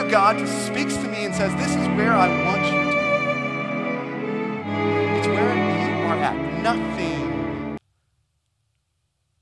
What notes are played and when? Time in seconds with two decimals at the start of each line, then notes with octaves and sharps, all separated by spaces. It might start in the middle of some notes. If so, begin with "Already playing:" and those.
Already playing: B2 G#3 C#4 D5
0.48 E5
1.31 E2 D3 F#3 B3 D4
2.15 D5
2.98 C#3 E3 G#3 B3
3.81 B4
4.23 A4
4.64 G#2 E3 G#3 D4 G#4
5.47 F#4
6.30 D2 C#3 E3 A3 D4 E4
7.14 E4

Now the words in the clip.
of God just speaks to me and says, This is where I want you to be. It's where you are at nothing.